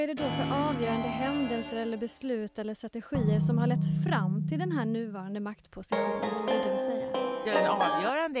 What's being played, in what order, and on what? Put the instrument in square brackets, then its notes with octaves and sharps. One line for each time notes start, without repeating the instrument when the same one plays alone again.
[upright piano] A1 D#2 [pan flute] A#3 [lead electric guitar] C#4 F4 [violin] F#6
[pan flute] A#3 [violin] E5 C6 [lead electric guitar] G5
[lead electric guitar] D4 [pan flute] C#5 [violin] F7
[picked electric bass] D#3 F#3
[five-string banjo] G#3 A#4 C#5
A3 G#4 A#5
C4 A5
E3 C4
F#3 G#4 D#5 A#5
D#4 G4 G#5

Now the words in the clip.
är det då för avgörande händelser eller beslut eller strategier som har lett fram till den här nuvarande maktpositionen skulle du säga? Ja, den avgörande